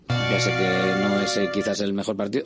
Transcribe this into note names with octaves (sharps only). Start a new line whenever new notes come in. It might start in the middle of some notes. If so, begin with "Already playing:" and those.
B2 F#4 D5 F5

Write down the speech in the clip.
Ya sé que no es eh, quizás el mejor partido.